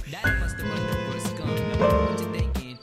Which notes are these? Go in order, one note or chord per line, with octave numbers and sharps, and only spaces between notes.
E1 G2 C4 F#6 G#6 C7
A2 F3 G#3 B4 C5
G2 A#2 D#3 E3 G#3 A#4
G2 F3 G3 A3 C5 D5